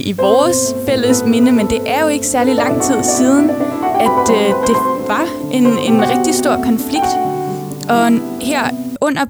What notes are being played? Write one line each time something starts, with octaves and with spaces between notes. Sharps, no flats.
C4 C5
B2
A3
A2
A4
A3 B3 B4
C4
B4
A3 A4
C4
A3
D4
B4
C4 A4
D4 D5
B2 E4 E5
F#4 F#5
D4 F#4 F#5
D5
C3 E4 E5
A3 E4 E5
D4 D5
D4 D5
E4 E5
A3 F#4 F#5
G4 G5
C4 B4 B5
B4 B5
G3 C5 C6
C5 C6
C4 B4 B5
C5 C6
A3 C5 C6
D4
D4
D3
B3 C5 C6
B2 G4 G5
F#4 F#5
B3
C3
A3
D4
G5
D4 F#4 F#5
D3
G3
D4
G3 E4 E5
B3
B3
C3